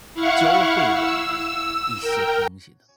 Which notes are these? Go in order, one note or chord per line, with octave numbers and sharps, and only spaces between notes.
E4 F5 F#5 C#6
E6
A#4 G5